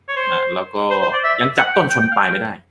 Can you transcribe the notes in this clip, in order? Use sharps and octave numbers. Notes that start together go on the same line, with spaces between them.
C#5
C5
C5
C5
D5
E5
F#5
G5
G5
G5
F5
G5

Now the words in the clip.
นะแล้วก็ยังจับต้นชนปลายไม่ได้